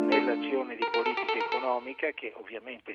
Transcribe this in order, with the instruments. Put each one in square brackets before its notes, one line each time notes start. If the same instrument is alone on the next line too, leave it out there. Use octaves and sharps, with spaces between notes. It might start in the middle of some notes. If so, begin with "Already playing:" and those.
Already playing: [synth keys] A3 D4 F4
[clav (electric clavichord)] A4
A#4
A#4
A4
G4
A4
A#4
A4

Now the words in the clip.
nell'azione di politica economica, che ovviamente